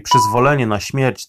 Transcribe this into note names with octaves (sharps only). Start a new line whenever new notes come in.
B5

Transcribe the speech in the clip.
przyzwolenie na śmierć